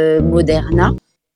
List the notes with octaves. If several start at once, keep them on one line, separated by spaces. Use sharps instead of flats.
D#2
A1
B1